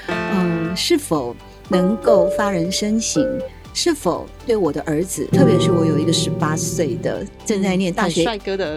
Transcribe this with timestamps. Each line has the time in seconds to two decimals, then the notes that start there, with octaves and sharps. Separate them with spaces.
0.08 F3 A3
1.72 D4 F4 F#4 C#5 D#6
2.06 F4 G#4 A4 D5 D6
3.16 A#4 C5
5.32 A#2 D#3 E3 F#3 G4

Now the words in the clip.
嗯，是否能够发人深省？是否对我的儿子，特别是我有一个十八岁的正在念大学帅哥的。